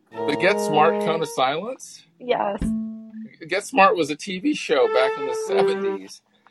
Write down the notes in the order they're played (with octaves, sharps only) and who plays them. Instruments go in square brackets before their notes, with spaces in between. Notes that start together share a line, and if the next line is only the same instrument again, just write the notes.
[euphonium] A2 [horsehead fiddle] A#4
[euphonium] G#3
[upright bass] A3
[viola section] A4
G3